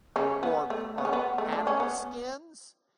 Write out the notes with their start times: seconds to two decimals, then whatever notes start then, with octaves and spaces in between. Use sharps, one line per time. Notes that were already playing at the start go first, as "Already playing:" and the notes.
0.16 C#3 C#4
0.43 B3
0.70 A3
0.98 B3
1.05 C#4
1.13 B3
1.38 A3
1.53 D4
1.67 C#4
1.80 B3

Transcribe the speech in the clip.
or, or animal skins,